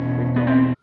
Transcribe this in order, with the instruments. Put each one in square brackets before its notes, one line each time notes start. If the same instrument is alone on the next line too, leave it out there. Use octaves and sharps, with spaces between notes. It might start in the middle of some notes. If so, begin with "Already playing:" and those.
Already playing: [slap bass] E2 B2 C#4
B3
C4